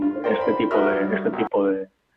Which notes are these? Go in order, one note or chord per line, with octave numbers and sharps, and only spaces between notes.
F4
A#4 C5 D5 G5
B5
F#4 A#4 E5 D#6 F6
G3
B1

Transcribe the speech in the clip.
este tipo de este tipo de,